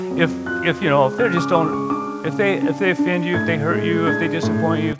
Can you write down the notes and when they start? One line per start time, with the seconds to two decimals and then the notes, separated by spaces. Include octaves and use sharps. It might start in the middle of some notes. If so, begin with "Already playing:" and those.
Already playing: F#3
0.11 F2
0.46 F4 F#6
0.82 G#3
1.18 C#3 F6
1.37 D6
1.54 G#3 D6
1.72 C#6
1.90 D4 D6
2.26 C#3
2.62 D4
2.99 D4
3.34 A2 G#6
3.70 G#3
4.06 D4 G#6
4.43 A2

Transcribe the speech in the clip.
If, if you know, if they just don't, if they, if they offend you, if they hurt you, if they disappoint you, if